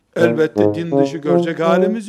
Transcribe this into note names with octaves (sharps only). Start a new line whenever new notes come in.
A#2
G#2
C#3
F3
F#3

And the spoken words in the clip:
Elbette din dışı görecek halimiz